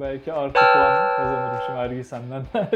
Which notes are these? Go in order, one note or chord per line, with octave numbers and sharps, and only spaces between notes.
B4 C#5 G5 A5 E6 F6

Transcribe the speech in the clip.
Belki artı puan kazanırmışım Ergi senden.